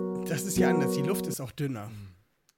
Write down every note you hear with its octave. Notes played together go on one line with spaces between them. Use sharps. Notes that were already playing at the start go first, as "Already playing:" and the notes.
Already playing: F#3 B3 F#4 A#4
F#3 B3 F#4 A#4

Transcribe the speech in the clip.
das ist ja anders. Die Luft ist auch dünner.